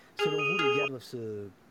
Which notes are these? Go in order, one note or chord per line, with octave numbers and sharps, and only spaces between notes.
G#4 F6 F7
D#6 D#7
G#4 F6 F7